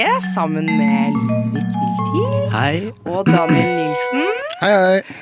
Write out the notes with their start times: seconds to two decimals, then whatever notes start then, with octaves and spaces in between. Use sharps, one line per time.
0.06 F#3
0.24 F#3
0.68 A3
0.88 A#3
1.15 A#2
1.29 D#5
1.56 F#3
1.74 G#5
1.99 A2
2.25 G#2
3.28 B4 F#5